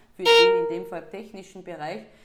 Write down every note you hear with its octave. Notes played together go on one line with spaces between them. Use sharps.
A#4